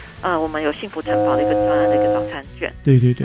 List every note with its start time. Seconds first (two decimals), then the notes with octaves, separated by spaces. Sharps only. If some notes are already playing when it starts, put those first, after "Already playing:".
1.05 G#2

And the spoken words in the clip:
呃，我们有幸福城堡的一个专案的一个早餐券，对对对。